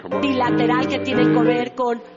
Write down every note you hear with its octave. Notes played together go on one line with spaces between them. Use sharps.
G2 C5
D#3 G#3
G2
D#3 G#3
B4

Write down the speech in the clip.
bilateral que tienen que ver con